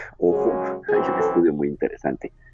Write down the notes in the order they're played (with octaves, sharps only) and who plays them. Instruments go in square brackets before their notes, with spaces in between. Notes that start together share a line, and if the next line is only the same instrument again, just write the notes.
[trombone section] F#2 C#3 G#3 C#4 F#4 [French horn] G#4
[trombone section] F#2 E3 C4 F#4 [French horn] G#4
[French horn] A4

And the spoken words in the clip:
ojo, hay un estudio muy interesante